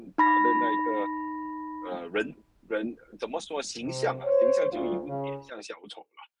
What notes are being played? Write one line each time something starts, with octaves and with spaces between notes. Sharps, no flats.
D#4 B5 A#6
C3
C5 C#5
D2 F4
C#3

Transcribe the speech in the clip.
他的那个呃人人怎么说形象啊，形象就有一点像小丑了。